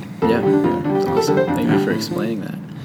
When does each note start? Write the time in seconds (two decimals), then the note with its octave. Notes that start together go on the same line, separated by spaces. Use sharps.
0.22 F2 A4
0.32 G4
0.42 D3 G3 G4
0.53 D4
0.64 F2 F4
0.84 D3 G3 D4
0.95 G4
1.06 F2 G4
1.17 A4
1.27 D3 G3 A4
1.37 C5
1.47 F2 D4
1.68 D3 G3
1.90 A2
2.11 F3